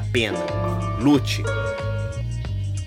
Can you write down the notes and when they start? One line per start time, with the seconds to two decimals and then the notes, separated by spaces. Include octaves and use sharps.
0.31 F3 E4 D5
0.64 D6
1.44 A#4 C#5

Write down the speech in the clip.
pena. Lute.